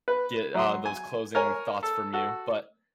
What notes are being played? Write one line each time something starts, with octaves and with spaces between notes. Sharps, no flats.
B4
F#3 C6
G#5
A#4 C#5 G#5
A4
F#4 A4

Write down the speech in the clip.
get uh, those closing thoughts from you. But